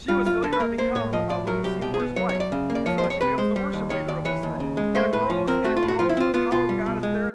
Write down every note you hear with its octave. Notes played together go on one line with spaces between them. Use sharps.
G3 F4
F#2 F4
D3 A4
B4
A#3 A#4
A#3 C5
A2 C#5
F3 D#5
A2 D5
F#3 A#4
C2 G4
B2 G4
G#4
B3
F#3 C#5
C#5
F#2
D5
C#3
A#3
D5
F3 C#5
C5
F2
C#5
C3 B4
G#3 C5
G3
D#2
D#3 C#5
D#2 D5
E3 C#5
D#2
C#3
G#3
A3 C5
A2 B4
F3
C4 A#4
A3 F#4
F4
A2
F#4
F3 F4
E4
C4 F4
B3 F4
B2 F4
G3
B2
G#3